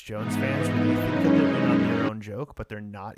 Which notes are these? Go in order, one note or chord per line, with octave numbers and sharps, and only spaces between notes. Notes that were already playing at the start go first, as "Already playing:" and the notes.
G#2 E3 B3 D#4
F#2 E3 G#3 C#4